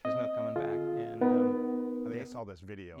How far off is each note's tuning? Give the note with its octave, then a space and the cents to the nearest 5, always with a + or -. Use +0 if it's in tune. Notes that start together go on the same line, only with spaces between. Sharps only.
C4 +0 D#5 +0
D3 +0 F4 +0 G#4 +40
B3 +15 D#4 -5 A#4 +40